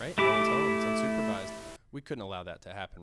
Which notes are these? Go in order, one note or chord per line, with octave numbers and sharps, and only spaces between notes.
A3 E4 G4 G#5 B5 D6